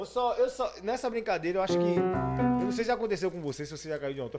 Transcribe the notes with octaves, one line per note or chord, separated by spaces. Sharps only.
F3
F#3
C2
B3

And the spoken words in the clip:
Eu só, eu só, nessa brincadeira, eu acho que. Eu não sei se já aconteceu com você, se você já caiu de ontem.